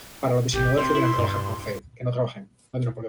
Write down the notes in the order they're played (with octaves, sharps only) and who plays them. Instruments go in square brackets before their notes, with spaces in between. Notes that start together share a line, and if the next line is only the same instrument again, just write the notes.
[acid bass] A1 [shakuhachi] G4
[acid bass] C3 [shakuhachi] C6
[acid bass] E4
G2